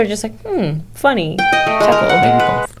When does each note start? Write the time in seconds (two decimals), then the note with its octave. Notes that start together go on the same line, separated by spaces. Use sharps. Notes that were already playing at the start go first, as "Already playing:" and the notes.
1.39 G5
1.53 D#5
1.67 A3
1.80 G#3
1.92 A#4
2.09 F#5
2.23 G#3
2.39 B4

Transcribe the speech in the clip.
or just like, hmm, funny, chuckle? maybe both.